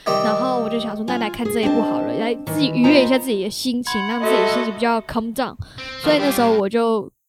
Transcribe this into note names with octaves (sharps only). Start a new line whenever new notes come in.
C3 D#3 G3 G4
F4 G#5
G#4
C4 D4 C5 D#5 A5
D#3 E3
B3 F4 C5 D#5 G#5 A#5
F#5 B5 C6 G#6
A3 F#4 A4 D#5 E5 C6
C4
D#3 F3 A3 B3 F6
G3 C#4 E4 F4 G4 D6
A2